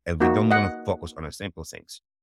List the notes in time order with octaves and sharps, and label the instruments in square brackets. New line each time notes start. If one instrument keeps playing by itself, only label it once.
[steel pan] A#3 D#4 F#4
D#5 F#5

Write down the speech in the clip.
And we don't want to focus on the simple things.